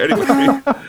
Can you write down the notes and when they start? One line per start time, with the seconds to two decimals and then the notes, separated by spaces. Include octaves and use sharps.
0.15 G#4
0.21 G4
0.26 C#4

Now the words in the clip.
Anyway,